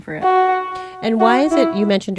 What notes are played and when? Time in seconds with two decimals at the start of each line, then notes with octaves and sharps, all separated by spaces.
0.23 F#4
1.20 F#4
1.51 E4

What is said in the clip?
for it. And why is it? You mentioned